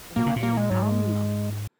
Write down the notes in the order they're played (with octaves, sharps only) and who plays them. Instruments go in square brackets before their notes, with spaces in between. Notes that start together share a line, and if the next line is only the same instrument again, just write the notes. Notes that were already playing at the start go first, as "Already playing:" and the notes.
[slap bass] A#2 [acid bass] A#3
[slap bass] C#3
A#2
[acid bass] A#3
G#3
[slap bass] G#2 [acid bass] F#3
[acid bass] G#3